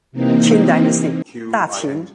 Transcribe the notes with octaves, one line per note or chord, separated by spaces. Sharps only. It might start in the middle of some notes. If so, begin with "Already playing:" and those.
C3 E3 A#3 C4 D#4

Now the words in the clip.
Qin dynasty. Q Da Qin.